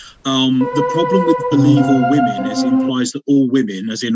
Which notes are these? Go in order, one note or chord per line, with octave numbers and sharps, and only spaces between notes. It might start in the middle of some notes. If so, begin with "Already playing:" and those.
B4
C3
F5
C4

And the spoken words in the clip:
Um, the problem with believe all women is it implies that all women, as in